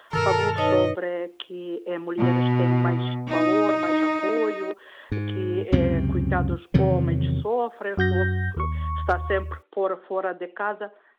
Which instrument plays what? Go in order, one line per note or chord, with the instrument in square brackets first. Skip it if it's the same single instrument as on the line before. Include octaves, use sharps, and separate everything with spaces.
[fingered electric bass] G2 B2 D#3 [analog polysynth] A4 F6 [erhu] A#4
[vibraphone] D#4 B4 C#5 [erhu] D#5
[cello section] B2
D#4
[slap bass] G#2
C#2 F#2 C3 C4
E2 C3 D#3 F#3
[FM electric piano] F#2 F#4 G6 A#6
D#2 C#6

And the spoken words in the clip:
falou sobre que eh, mulheres têm mais valor, mais apoio, que eh, coitados homens sofrem, está sempre por fora de casa.